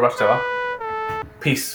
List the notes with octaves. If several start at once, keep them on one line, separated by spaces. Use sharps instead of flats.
B4
A4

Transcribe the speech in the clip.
rush se va. Peace.